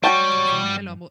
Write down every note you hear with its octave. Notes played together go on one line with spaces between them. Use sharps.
G3 F#4 C#5 G5 A5